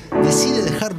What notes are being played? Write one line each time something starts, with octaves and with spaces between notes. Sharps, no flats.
E2 B2 A3 D4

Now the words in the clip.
decide dejar